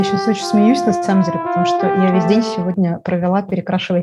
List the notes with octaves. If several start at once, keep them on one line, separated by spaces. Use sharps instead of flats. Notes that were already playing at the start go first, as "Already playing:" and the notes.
Already playing: G4
F4
E4
F4
G4
A3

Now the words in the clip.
Я сейчас очень смеюсь на самом деле, потому что я весь день сегодня провела, перекрашивая